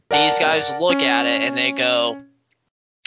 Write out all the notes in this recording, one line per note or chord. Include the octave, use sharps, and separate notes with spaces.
A#4 D5 F#5 A5
C#4